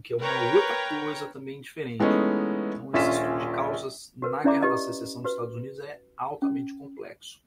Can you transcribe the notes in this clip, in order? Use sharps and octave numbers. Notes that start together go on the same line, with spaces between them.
A#4 B4 C#5 G5 A#5
E3 G#3 A3 B3 C#4 D#4
D#1 A#1 C#4 F4 B6 E7
F#4 A#4 B4
C#4 E4 D5 E5 A#5 D6
E4 F4 G4 B4 D#5
F#4 B4
C#4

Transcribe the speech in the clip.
que é uma outra coisa também diferente. Então, esse estudo de causas na Guerra da Secessão dos Estados Unidos é altamente complexo.